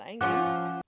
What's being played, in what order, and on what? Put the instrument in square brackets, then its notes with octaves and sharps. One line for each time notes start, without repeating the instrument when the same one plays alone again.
[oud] F3 C#4 F4 [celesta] F#5 D6 F#6